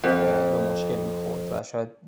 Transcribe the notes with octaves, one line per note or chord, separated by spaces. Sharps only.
F2